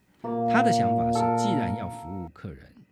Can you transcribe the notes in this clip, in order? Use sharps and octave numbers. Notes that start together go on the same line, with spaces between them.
A#2 A#3
A4 A#4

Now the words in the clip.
他的想法是，既然要服务客人，